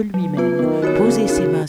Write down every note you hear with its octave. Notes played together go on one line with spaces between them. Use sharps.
F#3
B3 F4 B4
D#3 B3
D#4 F#4 A#4 C#5
C#3 B3
D#4 F#4 A#4 C#5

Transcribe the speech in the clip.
lui-même poser ses mains